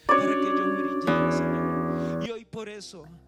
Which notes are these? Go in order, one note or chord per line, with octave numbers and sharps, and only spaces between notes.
C#4 D4 F#4 C#5 D5
E2